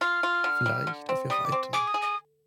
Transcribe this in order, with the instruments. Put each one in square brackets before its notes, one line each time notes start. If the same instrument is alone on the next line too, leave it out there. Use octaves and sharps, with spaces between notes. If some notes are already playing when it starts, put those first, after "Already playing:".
[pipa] F4 [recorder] F6
[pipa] F4
D3
G3
D3
C4
[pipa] G3 [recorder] D#6
[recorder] D6
[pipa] C4
[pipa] G#4 [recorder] D6
[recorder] D#6
[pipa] G#4
[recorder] D#6